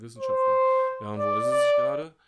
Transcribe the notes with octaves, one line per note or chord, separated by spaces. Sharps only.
C5
D5
D5